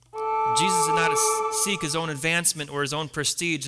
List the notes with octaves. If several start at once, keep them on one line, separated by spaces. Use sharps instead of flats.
A4 D6